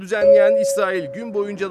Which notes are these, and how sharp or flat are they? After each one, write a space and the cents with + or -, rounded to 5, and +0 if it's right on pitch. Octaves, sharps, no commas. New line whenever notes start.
C#5 -10